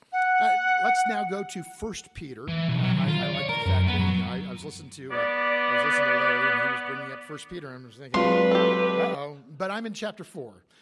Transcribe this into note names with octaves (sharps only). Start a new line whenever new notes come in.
F#5
E3
B1
F#3
D#2
F4
D5
C#5
A#4
F#2
B3
F#3
B3 D5
F#3 G#3 C4 D4 F4 B4 C6
G4 A4